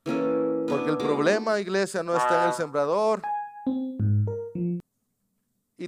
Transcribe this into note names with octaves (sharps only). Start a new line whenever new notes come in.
E3 A#3 C#4 A4
B3 D4 E4
G#3 A#3 F#4 D6
B2
G#5
C4
G#2
A#4
F3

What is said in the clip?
Porque el problema, iglesia, no está en el sembrador y